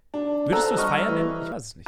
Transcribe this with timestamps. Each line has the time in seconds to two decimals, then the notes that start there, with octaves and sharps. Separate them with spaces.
0.14 D4
0.52 A4 C5 A#5 E6 F#6
0.76 G3 D#5 C#6 F6
1.08 E3